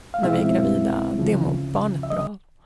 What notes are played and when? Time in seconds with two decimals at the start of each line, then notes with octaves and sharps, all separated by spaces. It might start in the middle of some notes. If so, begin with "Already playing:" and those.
0.14 F5
0.23 C2 B2 G#3 C4 E4 E5
1.17 D2 C#3 F3
2.03 E5
2.10 D3 D#5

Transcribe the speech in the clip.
när vi är gravida, det mår barnet bra av.